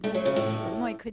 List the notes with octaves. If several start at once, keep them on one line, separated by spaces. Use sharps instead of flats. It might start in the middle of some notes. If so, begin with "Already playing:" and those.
A3
F#3
C#3
A2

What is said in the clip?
donc, j'ai vraiment écrit